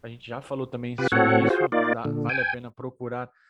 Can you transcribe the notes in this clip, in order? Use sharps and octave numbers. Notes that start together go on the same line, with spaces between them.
C3 F4 G4 B4
A2 C4 F#4 A4 C#5 F#5
F4 F#4 G#4 C5
A#3 D#4 F4 D5
A#2 D3
G5 G#5